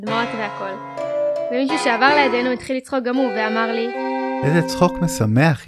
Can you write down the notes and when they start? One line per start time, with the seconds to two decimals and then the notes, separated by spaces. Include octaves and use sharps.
0.07 C#3 E3 A#3 C5
0.97 D4 E4 D5
1.36 E4
1.69 F3 B3 F4 G#4 G5 B5
2.08 F#2 F#3 F4 A6 C7
3.16 G4 B4 F#5
3.94 C4 C5 A#5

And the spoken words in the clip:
דמעות והכל. ומישהו שעבר לידינו התחיל לצחוק גם הוא ואמר לי, איזה צחוק משמח